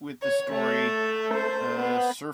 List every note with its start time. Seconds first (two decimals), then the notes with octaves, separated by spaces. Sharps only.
0.22 C#5
0.51 A3
1.35 C5
1.76 B3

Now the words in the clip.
with the story, uh, Sir